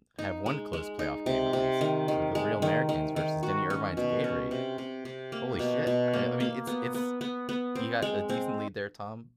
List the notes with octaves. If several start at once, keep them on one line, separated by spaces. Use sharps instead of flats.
D#4
G#3
G#3
D#4
C3
C3
D#3
D#3
G#3
D#3
D#3
D#3
F#4
C#4
B2
C#4
C3
C3
C3
A#3
B2
B2
A#3
A#3
B3
B3
B3
B3
C4
G#3
C4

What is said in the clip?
have one close playoff game at least. The Real Americans versus Denny Irvine's Gatorade. Holy shit! I, I mean, it's it's you got a decent lead there, Tom.